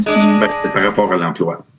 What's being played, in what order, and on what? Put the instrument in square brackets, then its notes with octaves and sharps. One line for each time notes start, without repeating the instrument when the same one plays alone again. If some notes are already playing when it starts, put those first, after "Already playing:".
[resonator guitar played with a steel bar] G#3 D4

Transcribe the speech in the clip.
sujet? Ben, c'est par rapport à l'emploi.